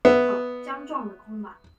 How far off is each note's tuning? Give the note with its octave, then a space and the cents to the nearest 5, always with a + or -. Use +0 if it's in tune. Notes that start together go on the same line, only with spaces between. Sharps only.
B3 +0 E5 +0